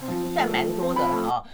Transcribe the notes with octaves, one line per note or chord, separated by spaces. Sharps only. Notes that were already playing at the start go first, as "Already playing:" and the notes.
Already playing: C4
F3
F3
A3
F3
F3
C4
F3 B5
A3